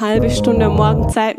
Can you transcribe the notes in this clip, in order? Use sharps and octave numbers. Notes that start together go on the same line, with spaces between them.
F1 B2
G#2
E2 D#3
E2 G#2 D3 E3
E1 C2 G2 D#3